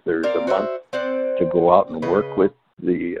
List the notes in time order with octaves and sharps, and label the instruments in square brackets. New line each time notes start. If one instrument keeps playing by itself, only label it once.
[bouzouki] C4 A#4 D5 F5
F#4 C5 C#5 E5
C4 C5 D5 F#5
C#3 B4 D#5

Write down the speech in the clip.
there's a month to go out and work with the